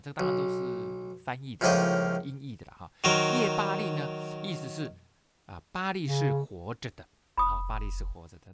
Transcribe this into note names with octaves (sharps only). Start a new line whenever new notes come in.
B1
C#2 A2 F3 A#3 D#4 D#5
D#3 F#3 A#4 C5
C#3
F1 B5 D#6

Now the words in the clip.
这当然都是翻译的啊，音译的了哈。叶巴利呢，意思是啊，巴利是活着的，好，巴利是活着的。